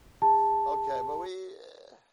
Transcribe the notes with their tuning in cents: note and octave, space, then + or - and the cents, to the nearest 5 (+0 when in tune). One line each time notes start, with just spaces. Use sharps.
G#4 -45 A5 +0